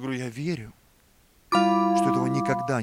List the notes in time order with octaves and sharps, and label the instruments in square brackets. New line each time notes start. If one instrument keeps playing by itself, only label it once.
[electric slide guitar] G3 F4 [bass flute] E4 [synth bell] F5 B5 D6